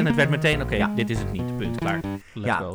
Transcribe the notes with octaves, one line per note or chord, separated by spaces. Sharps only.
A#3
D#3
A#1
G#3
F#1
B2
A#2
E3
G2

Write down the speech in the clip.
en het werd meteen, oké, Ja. dit is het niet. Punt. Klaar. Let's ja, go.